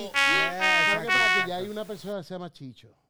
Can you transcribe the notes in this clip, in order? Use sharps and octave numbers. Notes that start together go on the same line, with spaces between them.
C#4
D#4
F#4